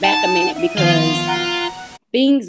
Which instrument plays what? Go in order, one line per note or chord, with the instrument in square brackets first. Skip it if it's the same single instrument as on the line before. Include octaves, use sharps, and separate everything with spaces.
[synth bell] D#4 F#5 [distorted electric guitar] A5
[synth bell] E5 D#7
[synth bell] D#3 F3 B3 [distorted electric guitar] F4
[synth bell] F#5 A#5 F#6